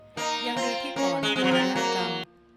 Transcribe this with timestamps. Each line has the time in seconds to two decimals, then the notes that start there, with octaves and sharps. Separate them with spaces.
0.17 A#3 D#4
0.56 C4 F4
0.96 A#3 C#4
1.23 G#3
1.36 G#3 C4
1.44 F#3
1.51 F3
1.59 F#3
1.76 F#3 A#3